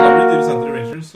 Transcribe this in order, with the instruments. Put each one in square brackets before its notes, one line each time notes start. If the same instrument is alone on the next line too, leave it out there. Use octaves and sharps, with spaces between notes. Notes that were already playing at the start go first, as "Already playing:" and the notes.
Already playing: [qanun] A#3 F#4 A#4